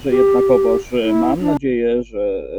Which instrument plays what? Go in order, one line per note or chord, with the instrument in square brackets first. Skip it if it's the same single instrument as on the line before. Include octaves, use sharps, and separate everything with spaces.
[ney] G4
E4
D4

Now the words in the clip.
że jednakowoż e, mam nadzieję, że